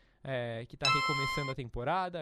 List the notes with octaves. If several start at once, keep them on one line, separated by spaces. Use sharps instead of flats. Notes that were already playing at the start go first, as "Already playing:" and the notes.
C6 E6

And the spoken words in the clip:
é, que está recomeçando a temporada.